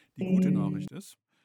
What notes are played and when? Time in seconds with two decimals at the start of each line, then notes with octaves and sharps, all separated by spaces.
0.21 F#3
0.32 F#3
0.44 D3